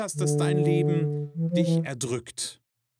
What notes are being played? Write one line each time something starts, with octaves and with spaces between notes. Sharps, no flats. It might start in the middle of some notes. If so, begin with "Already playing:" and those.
D3
E3
F3
E3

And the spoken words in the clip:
hast, dass dein Leben dich erdrückt,